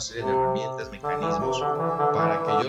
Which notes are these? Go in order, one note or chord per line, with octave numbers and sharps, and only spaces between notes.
C3
D3
E3
C3
D3
E3
D3
E3
D3